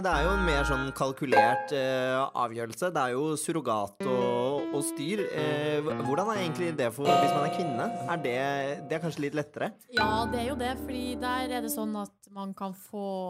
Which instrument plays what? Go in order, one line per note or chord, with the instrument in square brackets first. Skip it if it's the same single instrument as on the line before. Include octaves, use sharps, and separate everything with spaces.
[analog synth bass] A1 [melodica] D#4 A#4 G#5
[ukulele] C5 G#5
[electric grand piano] G3
C#5
E4
B4
C3
A#4
A#2
G#5
B2
[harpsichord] B2 F3 F#3 D#4
[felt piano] D#2 A2 C#4 [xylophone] A5 F#6
[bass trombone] D4